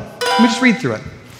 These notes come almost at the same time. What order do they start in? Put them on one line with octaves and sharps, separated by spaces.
B4 F5 G5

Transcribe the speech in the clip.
Let me just read through it.